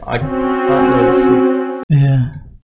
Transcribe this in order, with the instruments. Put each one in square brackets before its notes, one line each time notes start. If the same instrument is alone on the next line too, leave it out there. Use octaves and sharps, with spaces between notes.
[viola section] C4 C#4 F#4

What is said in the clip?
I can't really see. Yeah.